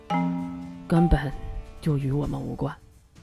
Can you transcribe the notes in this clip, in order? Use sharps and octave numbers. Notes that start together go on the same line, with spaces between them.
F3 C4 G#5
G5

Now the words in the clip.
根本就与我们无关。